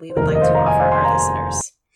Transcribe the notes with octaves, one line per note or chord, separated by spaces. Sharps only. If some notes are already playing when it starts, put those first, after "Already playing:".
C5
F1 D#2 D#3 A#4
D#5
C5 F5
F5 A#5
D#5 G#5
C5 F5
G#5 C6
F5 A#5